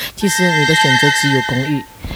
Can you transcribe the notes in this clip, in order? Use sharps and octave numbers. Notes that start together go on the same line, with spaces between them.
A5 G6 A#6 C7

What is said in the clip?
其实你的选择只有公寓。